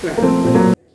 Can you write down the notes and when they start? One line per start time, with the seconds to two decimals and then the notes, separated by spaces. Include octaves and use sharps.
0.17 A#3
0.22 F3 A3 C4
0.44 A#2 C4
0.55 F#3 A#3